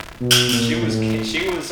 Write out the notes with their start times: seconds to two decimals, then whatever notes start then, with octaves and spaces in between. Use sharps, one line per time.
0.21 B2
0.52 A#2
0.82 A2